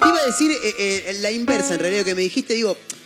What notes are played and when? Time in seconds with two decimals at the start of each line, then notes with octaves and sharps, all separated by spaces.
0.02 F5 D6 D#6 F6 F#6
1.48 C#4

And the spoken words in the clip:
te iba a decir eh, eh, la inversa, en realidad, lo que me dijiste, digo,